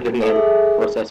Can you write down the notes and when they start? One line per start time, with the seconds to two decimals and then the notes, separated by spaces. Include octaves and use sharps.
0.23 A4
0.30 E5
0.36 G#4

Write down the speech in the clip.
dengan proses